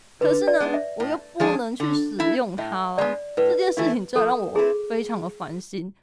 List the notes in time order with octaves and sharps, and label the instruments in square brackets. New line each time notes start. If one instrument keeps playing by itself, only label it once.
[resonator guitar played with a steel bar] D3 [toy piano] B4
[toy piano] D5
[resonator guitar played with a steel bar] G#3 B3 D4
[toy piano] E5
[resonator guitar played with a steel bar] A2
F3 G#3 D4 G#4
D3
A3 E4
[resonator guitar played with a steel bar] A2 [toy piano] E5
[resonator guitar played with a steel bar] G#3 B3 [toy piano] D5
[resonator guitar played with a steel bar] A2 [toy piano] B4
[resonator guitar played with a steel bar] E3 A3 E4
[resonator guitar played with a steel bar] F3 [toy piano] A4
[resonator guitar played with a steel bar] A3 C4 E4 B4 [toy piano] G#4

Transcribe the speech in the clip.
可是呢，我又不能去使用它啦。这件事情真的让我非常的烦心。